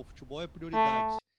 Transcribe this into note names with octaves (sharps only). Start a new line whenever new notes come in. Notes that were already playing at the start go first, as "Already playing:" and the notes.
A3